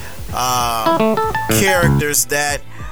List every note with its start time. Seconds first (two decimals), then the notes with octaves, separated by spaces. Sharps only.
0.86 E4
1.00 A3
1.17 A4
1.35 A5
1.50 A2
1.67 G#5
1.83 C#2